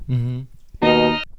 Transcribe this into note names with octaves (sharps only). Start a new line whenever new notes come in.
D#2 B2 D#4 D#5 F6